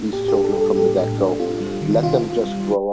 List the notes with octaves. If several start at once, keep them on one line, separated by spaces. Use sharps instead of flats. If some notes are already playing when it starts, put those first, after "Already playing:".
Already playing: A#3 D4
A2 G4
G4
D4
A4
G3
A4
A2 G4
A2
D4
C4 F4
G3
D#3
C3 F4
C4
G3